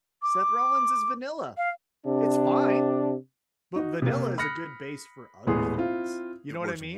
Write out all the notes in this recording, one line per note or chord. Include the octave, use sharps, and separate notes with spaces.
D6
F5
C3 D4
D#4 F#4
C3 A#3
B5 F6 F#6 A#6 C#7
D#1 A2 G#3 B3 G#4 C6
C4 E4 F4